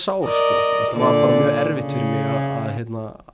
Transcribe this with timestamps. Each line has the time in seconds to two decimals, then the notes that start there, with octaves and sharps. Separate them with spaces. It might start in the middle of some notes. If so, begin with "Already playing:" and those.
0.25 A#4 D5 D#5
0.93 A#2 D3 D5
1.77 C#3